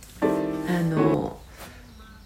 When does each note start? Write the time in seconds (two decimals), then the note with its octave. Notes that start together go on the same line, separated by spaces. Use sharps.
0.22 D#3 G3 C4 E4 A4 D5
0.97 E3 A3 C#4 F#4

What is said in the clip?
あの